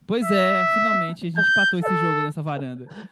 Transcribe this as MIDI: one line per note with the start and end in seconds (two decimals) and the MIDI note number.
0.24 1.10 76
1.38 1.71 91
1.84 2.27 69